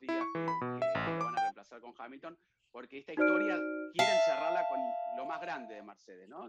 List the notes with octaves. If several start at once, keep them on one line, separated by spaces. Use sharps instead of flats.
E4
C#6
E3
B5
B2
E5
A1
E3
D6
G5
D#4 F#4 C5 D5 F6 D7
E5 F5 A5